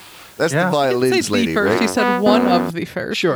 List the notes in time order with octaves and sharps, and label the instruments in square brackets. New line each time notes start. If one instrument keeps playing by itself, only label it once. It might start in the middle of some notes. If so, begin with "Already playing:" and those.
[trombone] F#2
B3
[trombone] F#2 [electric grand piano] B3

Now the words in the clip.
that's Yeah. the He didn't violins lady the first. right He said one of the first, Sure.